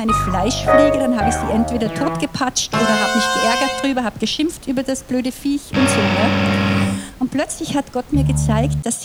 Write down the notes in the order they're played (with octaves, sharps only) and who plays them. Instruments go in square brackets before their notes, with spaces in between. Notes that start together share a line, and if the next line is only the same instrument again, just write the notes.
[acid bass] G1 [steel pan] D#6
[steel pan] C#5 D#5 F#5
[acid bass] D#2 [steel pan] F#5 G5
[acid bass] E3
[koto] A3 [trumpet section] C5 F#5
[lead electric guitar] G2 C#4
[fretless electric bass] D2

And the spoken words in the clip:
eine Fleischfliege, dann habe ich sie entweder totgepatscht oder habe mich geärgert drüber, habe geschimpft über das blöde Viech und so, ne? Und plötzlich hat Gott mir gezeigt, dass